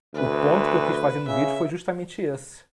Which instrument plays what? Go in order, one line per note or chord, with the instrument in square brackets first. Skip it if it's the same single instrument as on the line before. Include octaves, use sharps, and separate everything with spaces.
[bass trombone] D2 [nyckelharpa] B4
[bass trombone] C#3 [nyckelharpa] E5